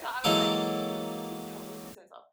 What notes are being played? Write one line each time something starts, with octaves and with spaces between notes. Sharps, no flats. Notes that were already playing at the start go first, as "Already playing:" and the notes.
E3 F#3 G#3 A#3 A4 A#4